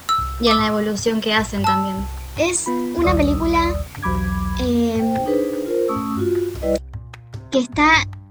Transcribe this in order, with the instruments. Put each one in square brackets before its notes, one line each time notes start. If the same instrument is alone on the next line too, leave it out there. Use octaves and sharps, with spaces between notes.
[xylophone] E6
D6 E6
A5 E6
[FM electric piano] B3 F4 B5
A#1 D#2 G3 D5 D#6 E6
B1 E2 F#3 B5 D6 G#6
[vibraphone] C5 G5
D4 D#4 G#4 B4 C5
F4 A#4 C5
A3 C#4 C#6 D#6 E6
F4 F#4
G3 E4 B4 D5 D#5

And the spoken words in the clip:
Y en la evolución que hacen también. Es una película em, que está.